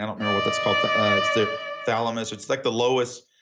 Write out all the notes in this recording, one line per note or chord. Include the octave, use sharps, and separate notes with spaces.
D5 D#5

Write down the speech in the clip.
I don't remember what that's called. Uh, it's the thalamus. It's like the lowest.